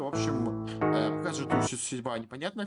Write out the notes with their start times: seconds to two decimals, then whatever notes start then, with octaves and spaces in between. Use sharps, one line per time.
0.13 A1 A2 E3
0.81 G#2 D#3 G#3 D#4 F#4
1.50 A2 E3 B3 D#4 F#4